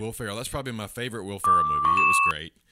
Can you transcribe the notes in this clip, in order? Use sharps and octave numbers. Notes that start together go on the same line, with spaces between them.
D6
C#6
E7